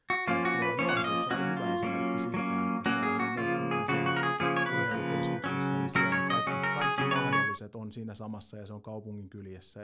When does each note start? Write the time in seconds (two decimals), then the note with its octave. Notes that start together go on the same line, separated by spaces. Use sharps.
0.10 F#4
0.27 F3 A#3 C#4 F4
0.45 F#4
0.62 B4
0.79 F3 A#3 C#4 C#5
0.89 F#5
0.97 F5
1.04 D#5
1.30 F#3 A#3 C#4 F#4
1.57 F4
1.83 F#3 A#3 C#4
2.34 F#3 A#3 C#4
2.86 F#3 A#3 C#4 F#4
3.03 G#4
3.19 F#4
3.37 C#3 F3 A#3 F4
3.71 G#4
3.88 C#3 F3 A#3 F#4
4.06 F#4
4.17 A#4
4.23 G#4
4.40 C#3 F3 A#3 G#4
4.57 C#5
4.66 B4
4.91 C#3 F3 A#3
5.44 C#3 F#3 C#4
5.95 C#3 F#3 C#4 A#4
6.12 C#5
6.30 D#5
6.47 C#3 F#3 C#4
6.63 A#4
6.81 G#4
6.98 C#3 F#3 C#4 G#4
7.11 C#5
7.16 B4
7.33 C#5